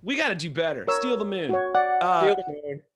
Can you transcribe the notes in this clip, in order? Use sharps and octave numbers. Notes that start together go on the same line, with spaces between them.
A#4 C#5 E6
F#4 C#5
D5 F#5